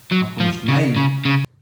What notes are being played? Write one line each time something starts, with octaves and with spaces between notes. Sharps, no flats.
F#3
F3
C#3
C#3
C#3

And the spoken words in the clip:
Akkor most melyik